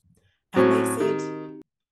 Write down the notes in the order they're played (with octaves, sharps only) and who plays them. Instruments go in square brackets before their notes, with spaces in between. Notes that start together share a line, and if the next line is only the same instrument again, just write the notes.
[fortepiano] A2 F#3 C#4 [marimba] C4 F#4 C5
[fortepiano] D#3 [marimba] D#4 G4